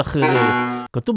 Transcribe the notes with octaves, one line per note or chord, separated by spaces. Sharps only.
D#3
F#3
B2